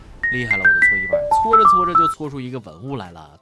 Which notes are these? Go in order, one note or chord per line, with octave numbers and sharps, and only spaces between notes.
A#6
C7
G6
B6
D5
A5
E6
D6
E6